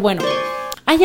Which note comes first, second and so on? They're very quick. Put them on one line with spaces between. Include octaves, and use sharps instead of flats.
C5 D5 C#6 G#5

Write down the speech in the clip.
bueno, hay